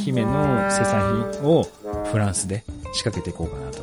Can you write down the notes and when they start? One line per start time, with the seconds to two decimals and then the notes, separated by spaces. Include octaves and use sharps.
0.14 G3
1.82 G#2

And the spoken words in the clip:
愛媛の生産品をフランスで仕掛けていこうかなと。